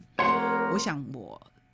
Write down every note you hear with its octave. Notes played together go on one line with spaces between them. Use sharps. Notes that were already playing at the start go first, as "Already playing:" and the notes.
F1 A#3 A#4 C#5 F#5 C6